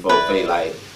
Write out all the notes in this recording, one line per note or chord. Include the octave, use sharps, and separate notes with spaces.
E4 B4 D5 B5